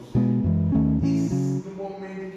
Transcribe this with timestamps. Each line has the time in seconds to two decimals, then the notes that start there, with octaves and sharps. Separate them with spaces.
0.15 B2 G#3 B3
0.44 F#2 E3 G#3
0.72 D#2 D#3 A3 C#4
1.01 A2 E3 A3 C#4
1.30 C#3 F#3